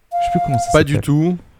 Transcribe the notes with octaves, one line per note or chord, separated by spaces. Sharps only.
F5